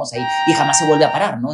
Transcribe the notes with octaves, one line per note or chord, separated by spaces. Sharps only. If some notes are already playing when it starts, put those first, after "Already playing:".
G5 A#5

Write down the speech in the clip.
O sea, y, y jamás se vuelve a parar, ¿no?